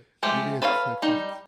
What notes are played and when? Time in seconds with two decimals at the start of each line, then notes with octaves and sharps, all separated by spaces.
0.23 F3 G#3 A3 G4
0.62 A4 B4 C#5 D#5 F5
1.02 G3 D#4